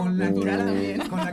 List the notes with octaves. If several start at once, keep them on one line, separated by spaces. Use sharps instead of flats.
G2